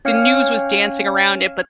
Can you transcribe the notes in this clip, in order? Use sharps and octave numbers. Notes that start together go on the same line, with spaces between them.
C#4 C#5 F5 G5 F6 C#7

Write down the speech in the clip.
the news was dancing around it but